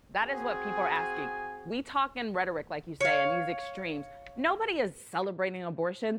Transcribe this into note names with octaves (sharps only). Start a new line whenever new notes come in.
C4 F#4 G#4 G#5
C#5 F5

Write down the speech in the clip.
That is what people are asking. We talk in rhetoric, like you say, and these extremes. Nobody is celebrating abortion.